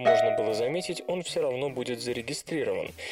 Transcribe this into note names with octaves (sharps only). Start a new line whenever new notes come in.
D#5 E5 F#5